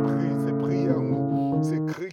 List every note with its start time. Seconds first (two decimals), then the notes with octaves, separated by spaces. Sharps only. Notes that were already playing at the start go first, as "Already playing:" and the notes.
Already playing: A2 C#3
0.68 C#3
0.89 C3
1.11 C#3
1.31 C#3
1.52 D#3